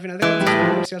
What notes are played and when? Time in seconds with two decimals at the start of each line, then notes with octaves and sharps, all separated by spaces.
0.22 E3 G#3
0.41 G3
0.46 A2
0.59 F3